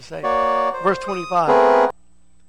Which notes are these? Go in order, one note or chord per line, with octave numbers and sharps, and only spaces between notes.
A#3 F#4 C#5 D5
C5
D#6
A3 B3 C4 G#4 A#4 B4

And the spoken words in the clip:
say. Verse 25.